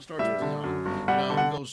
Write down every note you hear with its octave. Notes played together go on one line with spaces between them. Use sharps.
G3 E5
D3
F#2
G1
G3 F#5
D3
F#5